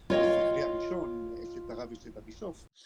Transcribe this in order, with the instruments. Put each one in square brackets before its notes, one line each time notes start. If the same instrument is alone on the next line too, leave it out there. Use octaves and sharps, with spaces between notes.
[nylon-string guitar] F4 C#5 D#5 G5